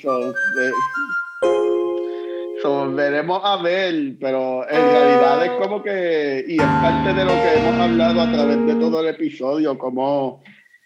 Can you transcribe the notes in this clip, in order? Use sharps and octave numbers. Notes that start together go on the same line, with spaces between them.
D6
C#5
G6
G6
C6
F6
F6
F4 G#4 C5
B3
D#2 G#2 C#3 A5 F6
G4 A#4 F5 A5
C2 A#3
G#4 A#4